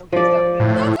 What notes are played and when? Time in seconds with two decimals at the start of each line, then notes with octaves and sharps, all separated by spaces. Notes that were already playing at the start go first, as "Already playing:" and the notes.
0.12 F3 D5
0.60 A2